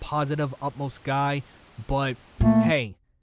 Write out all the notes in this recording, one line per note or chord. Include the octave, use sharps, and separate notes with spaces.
A#2 A3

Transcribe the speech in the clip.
positive, utmost guy. But hey,